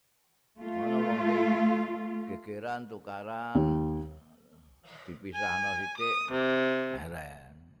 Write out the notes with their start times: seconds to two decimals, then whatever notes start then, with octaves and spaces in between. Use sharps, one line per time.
0.62 A3 F4
3.55 D#2
5.34 G#5
5.98 D#6
6.32 C3